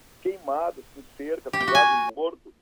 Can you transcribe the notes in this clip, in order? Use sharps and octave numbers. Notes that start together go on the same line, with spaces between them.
G4
G5
F#4
G#5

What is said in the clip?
queimadas, com cerca, com gado morto.